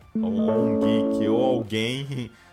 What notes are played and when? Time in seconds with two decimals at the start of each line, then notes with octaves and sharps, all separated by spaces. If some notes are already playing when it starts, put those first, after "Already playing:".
0.15 A3
0.38 A3 D#5
0.48 A4 C#5
0.60 C#4
0.82 C#4 A4 C#5
1.05 E4
1.27 E4